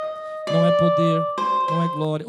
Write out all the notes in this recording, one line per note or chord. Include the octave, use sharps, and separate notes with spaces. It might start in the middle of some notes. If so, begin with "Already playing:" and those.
Already playing: D#5
D5
C5
C5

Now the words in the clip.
Não é poder, não é glória.